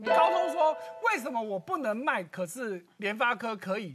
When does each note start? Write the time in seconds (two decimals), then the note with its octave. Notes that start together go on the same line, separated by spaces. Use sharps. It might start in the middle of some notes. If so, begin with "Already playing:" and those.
0.06 B4 C5 E5 A5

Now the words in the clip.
高通说，为什么我不能卖，可是联发科可以？